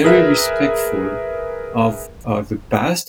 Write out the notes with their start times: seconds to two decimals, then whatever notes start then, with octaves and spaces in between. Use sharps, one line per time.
0.04 G#4 A#4 B4 E5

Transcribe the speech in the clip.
very respectful of uh, the past